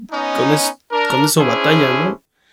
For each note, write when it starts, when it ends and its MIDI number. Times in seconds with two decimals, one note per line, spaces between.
0.12 0.69 59
0.12 0.69 61
0.12 0.69 63
0.92 1.27 62
0.92 1.27 70
1.39 2.12 61
1.39 2.12 62
1.39 2.12 64
1.39 2.12 68
1.39 2.12 72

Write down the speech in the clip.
con, es- con eso batalla, ¿no?